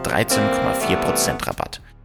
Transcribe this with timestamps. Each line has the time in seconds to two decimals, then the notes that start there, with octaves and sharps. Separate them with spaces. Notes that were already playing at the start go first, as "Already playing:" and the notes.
Already playing: C3 F3
0.29 C3 E3 G3 A#3 C4
0.80 C3 E3 G3 A3 B3